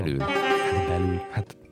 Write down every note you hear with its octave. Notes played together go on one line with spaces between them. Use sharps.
G3
C#4
G4
C4
G4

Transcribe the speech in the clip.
belül. Hát belül, hát